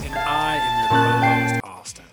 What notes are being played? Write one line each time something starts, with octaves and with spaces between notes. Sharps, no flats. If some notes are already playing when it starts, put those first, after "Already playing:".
F5 A5 G#6
A#2 C#4 F#6
G5 G6 C7